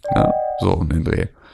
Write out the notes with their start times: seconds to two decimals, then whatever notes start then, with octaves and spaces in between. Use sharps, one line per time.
0.04 D5
0.08 G5
0.12 F#5
0.16 D#5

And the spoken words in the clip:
Ne? So um den Dreh.